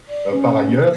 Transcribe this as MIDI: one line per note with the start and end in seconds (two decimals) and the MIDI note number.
0.09 0.30 74
0.32 0.77 61